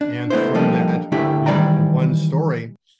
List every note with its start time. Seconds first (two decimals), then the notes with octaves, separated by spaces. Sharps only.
0.01 D4
0.30 A3 B3 E4 C5
0.54 F3 G3 A#3 D4 D#4 A4
1.12 D3 A3 D4 E4 G4
1.46 D#3 E3 G3 D5 G5 A#5